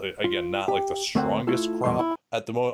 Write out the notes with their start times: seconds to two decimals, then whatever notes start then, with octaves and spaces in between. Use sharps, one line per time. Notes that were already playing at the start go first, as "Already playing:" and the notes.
0.24 F4
0.68 G4
1.15 D2 A3 A#3 C4 C5 F#5
1.47 A3 E4 F4 A4
1.84 E2 A#2 G3 A3 C6
1.99 E4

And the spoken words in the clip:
again, not like the strongest crop at the moment.